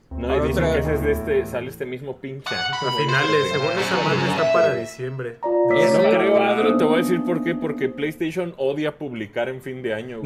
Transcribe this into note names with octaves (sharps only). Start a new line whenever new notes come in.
D2 C4
C3 D#3 A#3
E2 A2 E4
F#5
B5
C5
F#2
E5
F4 D5 A#5
A3 C#5 D6 E6 B6
A3 E4 F#4 A4 D6 E6
A#3 B3 D4 D#4 C5 D#6